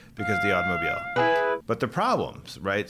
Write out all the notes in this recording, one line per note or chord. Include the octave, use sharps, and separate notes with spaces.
F5
E4 G#4 B4